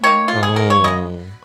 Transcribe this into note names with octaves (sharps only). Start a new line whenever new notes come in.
D#3 A#3 C#5
F4
G#4
A#4
C#5
C#3 G#3 D#5